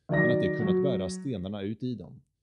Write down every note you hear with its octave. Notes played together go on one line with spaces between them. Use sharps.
D#3 F#3 D5 A#6
F#3 F#4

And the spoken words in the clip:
än att de kunnat bära stenarna ut i dem,